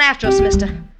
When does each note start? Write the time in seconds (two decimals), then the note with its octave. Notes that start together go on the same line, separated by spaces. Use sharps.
0.24 C4 G4
0.39 B3
0.53 G3
0.68 E3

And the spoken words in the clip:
after us, mister.